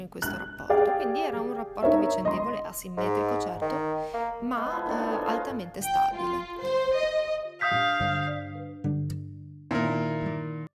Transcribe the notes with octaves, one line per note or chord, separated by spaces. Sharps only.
F#6
G4 G#4 D5 F5 G5
D#4 A#4 C#5 E5
D#5 C6
G#2
D#3
A#3
G#3 B3
F3 E4
A2 D#3 D4 C#5
A3
F3 B3
F4 G#4 D#5 F5
G5
F4
C5
D#5
F5 D#6 G6 B6
A#2 D#3 E4 A#4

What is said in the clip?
di questo rapporto. Quindi era un rapporto vicendevole, asimmetrico certo, ma eh, altamente stabile.